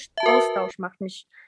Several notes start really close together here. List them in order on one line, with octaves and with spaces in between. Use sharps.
E5 A5 F#4 A#4 B4